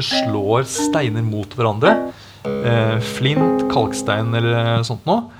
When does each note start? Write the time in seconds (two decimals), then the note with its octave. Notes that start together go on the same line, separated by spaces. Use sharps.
0.11 C4 C#5 D#5 G5
0.75 D4 A#4
1.85 C4 F4 B4 D5 D#5 G#5
2.45 C#2
3.36 C4 G#4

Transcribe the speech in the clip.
det slår steiner mot hverandre. Eh, flint, kalkstein eller sånt noe.